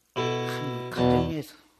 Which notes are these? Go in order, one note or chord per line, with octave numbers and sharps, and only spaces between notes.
B2 E4 A4
E2 B2 A5